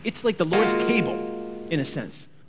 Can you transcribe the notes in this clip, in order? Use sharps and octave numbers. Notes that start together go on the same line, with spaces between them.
G#3 A#3 F4 F#4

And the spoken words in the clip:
It's like the Lord's table, in a sense,